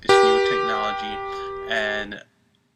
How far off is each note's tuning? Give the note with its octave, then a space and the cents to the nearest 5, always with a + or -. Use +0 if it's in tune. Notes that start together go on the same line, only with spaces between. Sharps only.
G4 +0 B4 -45